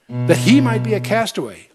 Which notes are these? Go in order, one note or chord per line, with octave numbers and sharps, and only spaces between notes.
B2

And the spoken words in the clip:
that he might be a castaway.